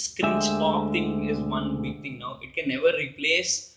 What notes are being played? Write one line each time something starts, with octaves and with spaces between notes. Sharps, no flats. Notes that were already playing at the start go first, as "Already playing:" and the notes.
D2 D3 G#3 G4 E5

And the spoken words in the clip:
cringe pop thing is one big thing now it can never replace